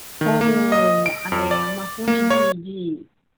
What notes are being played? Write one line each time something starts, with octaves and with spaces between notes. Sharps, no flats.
D#3
A#3
D#5
D7
F2
D5
A#3
C#5